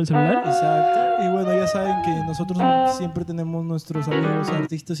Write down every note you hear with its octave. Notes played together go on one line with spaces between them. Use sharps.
B3
F#4 F5
D#5
G#5
C4
A3
C#4 E4 F#4 A#4 B4
G3 F#4 G#4
D3 F#3 D#4 E4 A#4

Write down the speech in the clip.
el celular. Exacto. Y bueno, ya saben que nosotros siempre tenemos nuestros amigos artistas